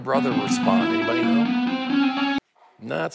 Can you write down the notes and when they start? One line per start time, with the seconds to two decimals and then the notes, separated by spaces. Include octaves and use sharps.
0.15 B3
0.32 C4
0.47 B3
0.64 A#3
0.81 E4
1.02 E4
1.23 A#3
1.46 B3
1.67 C4
1.90 C#4
2.03 C4
2.17 C#4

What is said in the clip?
brother respond? Anybody know? Not